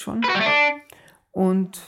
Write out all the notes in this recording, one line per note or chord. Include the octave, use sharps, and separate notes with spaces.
B4
F#4
G3
A3
D4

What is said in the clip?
schon. Und,